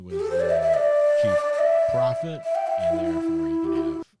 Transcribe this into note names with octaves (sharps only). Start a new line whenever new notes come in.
G4
A4
C5
D5
E5
E5
D5
D5
E5
E5
G5
E5
E5
E4
E4
G4
E4